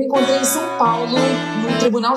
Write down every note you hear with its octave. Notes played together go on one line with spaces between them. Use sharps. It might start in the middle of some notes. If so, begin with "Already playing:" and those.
B2 C#4 F#4
E3
E3 D4 A4
E3 C4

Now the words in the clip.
encontrei em São Paulo, no Tribunal